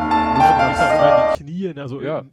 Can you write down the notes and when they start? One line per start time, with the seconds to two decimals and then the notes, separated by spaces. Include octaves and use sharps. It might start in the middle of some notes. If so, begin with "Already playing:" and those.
Already playing: F1 D#2 D#3 F5 A5
0.11 A5
0.36 A5
0.40 G5
0.59 F5
0.79 F5
0.89 D#5
0.99 D5
1.08 D#5